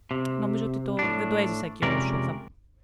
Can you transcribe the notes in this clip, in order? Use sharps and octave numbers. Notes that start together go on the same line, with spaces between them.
C3
A2 D4
F2 C3 G#3 C#4 A#4 D5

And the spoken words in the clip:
νομίζω ότι το, δεν το έζησα και όσο θα